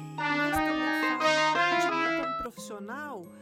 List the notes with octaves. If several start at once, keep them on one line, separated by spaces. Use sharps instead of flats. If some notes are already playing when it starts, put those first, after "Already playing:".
D4 A#5
D5
D#4 G5
D5
G#5
C5
D#4 D#5
C6
F4 C5
E4
E4 G#4
F5
E5